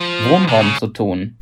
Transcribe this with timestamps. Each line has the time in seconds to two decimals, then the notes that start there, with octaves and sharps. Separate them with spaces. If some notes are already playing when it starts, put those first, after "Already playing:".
Already playing: F3
0.48 C3
0.61 C#3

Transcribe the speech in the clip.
Wohnraum zu tun.